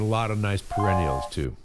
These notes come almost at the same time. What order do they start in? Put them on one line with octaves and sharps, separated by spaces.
F5 F#5 C6 G#5 D5